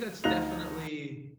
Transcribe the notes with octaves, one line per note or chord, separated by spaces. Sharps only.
D2 D#4 F5 F#6 A#6 F7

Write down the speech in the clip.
that's definitely